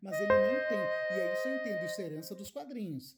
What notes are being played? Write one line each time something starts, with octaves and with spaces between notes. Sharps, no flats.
D#5
C5